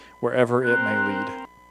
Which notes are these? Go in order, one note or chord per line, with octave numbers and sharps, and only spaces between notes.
C4 A#4 C5 F#6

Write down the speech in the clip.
wherever it may lead.